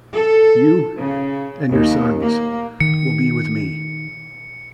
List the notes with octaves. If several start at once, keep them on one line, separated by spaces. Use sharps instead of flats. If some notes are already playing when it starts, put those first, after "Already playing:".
A4
C#3
D#2
A#3
D#3 C#7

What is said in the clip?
you and your sons will be with me.